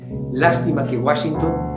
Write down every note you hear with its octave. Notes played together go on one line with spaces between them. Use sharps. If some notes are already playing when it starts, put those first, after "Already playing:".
Already playing: B2 F#3
C#2
B2
A3
A3
D2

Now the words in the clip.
Lástima que Washington